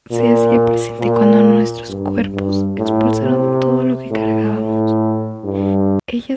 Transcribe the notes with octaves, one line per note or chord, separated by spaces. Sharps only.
A#2
A#2
G2
G2
A2
C3
A2
A2
G2